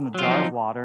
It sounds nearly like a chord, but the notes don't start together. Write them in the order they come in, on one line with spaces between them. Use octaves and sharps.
F#3 F4 C4 F3 D#4